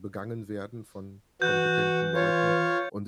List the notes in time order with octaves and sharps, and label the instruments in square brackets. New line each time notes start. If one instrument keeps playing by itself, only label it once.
[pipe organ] E3 [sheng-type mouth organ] F#4 [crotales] G6
[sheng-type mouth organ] F4 C#5